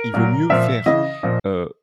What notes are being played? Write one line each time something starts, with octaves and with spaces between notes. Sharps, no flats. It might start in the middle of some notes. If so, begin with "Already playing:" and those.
Already playing: A#4
A#2 F#3
A#2 F3 E5
C#3 E3 D#5
A#2 F3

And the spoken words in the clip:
il vaut mieux faire euh,